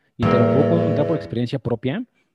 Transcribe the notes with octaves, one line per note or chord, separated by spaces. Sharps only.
E2 A2 G3 A#3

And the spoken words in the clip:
y te lo puedo contar por experiencia propia,